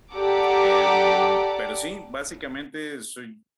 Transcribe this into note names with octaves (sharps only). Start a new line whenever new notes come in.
G4 A4 D5 F#5 A#5 D6